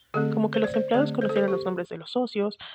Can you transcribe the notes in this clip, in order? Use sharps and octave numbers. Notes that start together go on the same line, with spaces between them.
D3 A3 C4 A4
C5
D5
C5
D3 A3 C4 D5
C5
A4
C5
G4